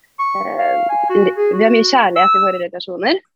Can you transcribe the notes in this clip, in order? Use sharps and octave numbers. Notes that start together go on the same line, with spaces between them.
C#6
F5
G#5
F#4
G#4
F#4
E6